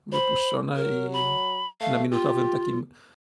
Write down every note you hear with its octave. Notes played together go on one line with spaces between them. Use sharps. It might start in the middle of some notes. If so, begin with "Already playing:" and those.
C5 B5
F#3 A#4
B5
A3 F5
F4 G4